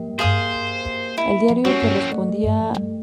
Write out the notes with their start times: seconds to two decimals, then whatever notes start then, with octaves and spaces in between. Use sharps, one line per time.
0.19 G#4 C5 F5 D#6
1.18 E4
1.65 A2 C4 C#4 F#4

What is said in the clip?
El diario que respondía